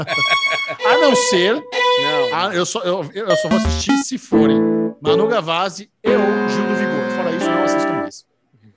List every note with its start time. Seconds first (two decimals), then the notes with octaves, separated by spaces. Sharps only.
0.11 C#6
0.79 B4
1.72 B4
3.30 D#5
3.51 A3
3.65 D#2
3.89 C#4
4.32 E3 A3 D4 E4
5.07 E3 C#4 A4
6.07 B2 F#3 G#3 C5
7.41 G3 D4 E4 D5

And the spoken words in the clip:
A não ser Não. Ah, eu, só, eu, eu só vou assistir se forem Manu Gavazzi e ou Gil do Vigor. Fora isso, não assisto mais.